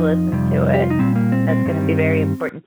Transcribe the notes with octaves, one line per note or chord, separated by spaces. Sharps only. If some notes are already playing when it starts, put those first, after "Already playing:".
Already playing: F2 F3 D#4
F2 C3 G3
G4
F4
D#4
A#2 G3 C4
A#3
C4
C4
G2 D#3 G3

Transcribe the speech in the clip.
listen to it. That's going to be very important